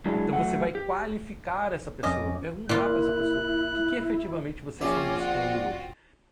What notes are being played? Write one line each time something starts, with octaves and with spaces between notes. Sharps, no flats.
F#3 G#3 D4 E4 G#4
F#3 A3 F#5
G4
F2 C#4 D#5 D6
A#2 E4 F4 F#6
A#1 C4 C#4 F4 F#4 E5 D6
D5 F#5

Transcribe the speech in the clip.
Então você vai qualificar essa pessoa, perguntar para essa pessoa o que, que efetivamente vocês estão buscando hoje.